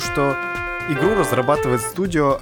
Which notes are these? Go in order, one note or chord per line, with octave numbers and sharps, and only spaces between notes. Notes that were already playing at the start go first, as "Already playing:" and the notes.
Already playing: F4
G2 D3 A3 G4
A4